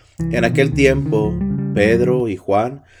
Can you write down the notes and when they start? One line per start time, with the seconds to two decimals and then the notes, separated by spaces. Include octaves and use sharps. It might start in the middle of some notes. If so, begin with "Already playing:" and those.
0.19 C2 E3
0.37 F3
0.45 B2
0.53 D#3
0.72 C#2 D#3
0.97 C#3
1.06 D#3
1.24 C#2 F3
1.41 G3
1.50 C#3
1.58 G3
1.75 F2 G3
1.93 F#3
2.02 D3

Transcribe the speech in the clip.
En aquel tiempo, Pedro y Juan